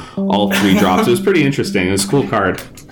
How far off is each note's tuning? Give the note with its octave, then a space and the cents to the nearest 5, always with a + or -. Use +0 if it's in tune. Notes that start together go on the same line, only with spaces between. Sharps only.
G3 -5
G3 +10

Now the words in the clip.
all three drops. It was pretty interesting. It was a cool card,